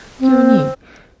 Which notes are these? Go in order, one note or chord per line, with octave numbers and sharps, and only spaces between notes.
C4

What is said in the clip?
急に